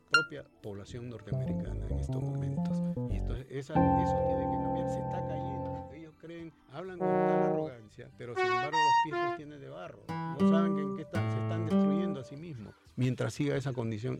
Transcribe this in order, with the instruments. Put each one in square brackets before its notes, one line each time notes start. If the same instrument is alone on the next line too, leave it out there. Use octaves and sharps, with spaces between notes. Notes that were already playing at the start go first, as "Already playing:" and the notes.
[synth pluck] F6
[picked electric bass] C3
F3
G#1
C#2
C3
C#3
F3
F3
B2
F#1
[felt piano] F1 C#2 [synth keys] C5 G5 A5
[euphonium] D#3 [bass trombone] F#3
[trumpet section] F#4
A#5
F4
[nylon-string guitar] E3
G3
A2
G3